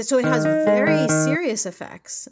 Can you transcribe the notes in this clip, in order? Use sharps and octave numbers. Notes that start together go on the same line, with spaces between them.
D#3
D#4
G#3
D#3
D#3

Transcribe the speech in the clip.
So it has very serious effects.